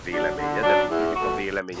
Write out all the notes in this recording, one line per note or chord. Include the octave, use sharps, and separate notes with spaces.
F#3 D4
D3
F#3 D4
E2
B2 A3 F#4